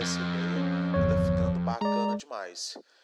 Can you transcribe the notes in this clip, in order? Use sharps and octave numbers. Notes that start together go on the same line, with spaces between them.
F2
C#4
G1 E2 C#5
G#3 D5 A#5